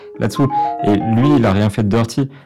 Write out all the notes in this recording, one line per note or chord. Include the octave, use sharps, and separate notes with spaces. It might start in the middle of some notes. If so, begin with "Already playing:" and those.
Already playing: G#4
D#4
D#4 C6
G#5
A#4
F5
D#4 F5
C#5 G5
F4 C6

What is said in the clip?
là-dessous. Et lui, il a rien fait de dirty.